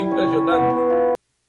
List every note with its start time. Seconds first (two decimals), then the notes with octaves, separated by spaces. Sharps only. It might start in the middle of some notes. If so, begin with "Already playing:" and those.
Already playing: G3 E4
0.11 C#4
0.31 C#4
0.51 B3
0.70 B3
0.90 F4